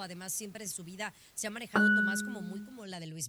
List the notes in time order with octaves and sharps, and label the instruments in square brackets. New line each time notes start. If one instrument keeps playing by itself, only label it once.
[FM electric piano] G#3 [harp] F#6